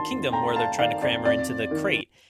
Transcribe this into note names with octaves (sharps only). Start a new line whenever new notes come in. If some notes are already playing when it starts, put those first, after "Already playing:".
Already playing: D#3 D4 A5 C6
F2
A3 G5 A#5
A3 F5 A5
D#3 D5 F5
F2 D5
F2 D5
F2
D#3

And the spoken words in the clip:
Kingdom where they're trying to cram her into the crate.